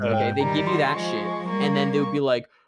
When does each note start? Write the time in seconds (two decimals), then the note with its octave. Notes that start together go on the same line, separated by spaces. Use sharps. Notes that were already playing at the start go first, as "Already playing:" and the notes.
Already playing: G#2
0.13 G5
0.40 D#3 G3 A#5
0.67 C6
0.94 F3 G#3 C#6
1.48 G3 A#3
2.03 C#6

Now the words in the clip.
Okay, they give you that shit, and then they would be like,